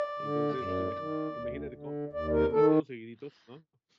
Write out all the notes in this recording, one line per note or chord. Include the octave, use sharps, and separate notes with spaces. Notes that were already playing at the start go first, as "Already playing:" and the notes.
Already playing: D5
D3
F#2
D#3
D2
D3
D#2 D5
A#4
D#3 A4